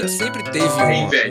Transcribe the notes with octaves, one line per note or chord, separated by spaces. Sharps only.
F#3 A#5
A2 B4 F#6 C#7
C3
D3 G4 B4 D5
G#2 D3 D#3 D#5 G5 G6 C#7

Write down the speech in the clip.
gente sempre teve É uma-